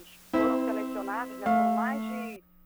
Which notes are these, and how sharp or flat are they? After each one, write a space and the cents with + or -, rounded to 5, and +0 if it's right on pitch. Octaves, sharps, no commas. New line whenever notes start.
C4 +0 E4 -20 C5 -40
A3 +0 F5 +15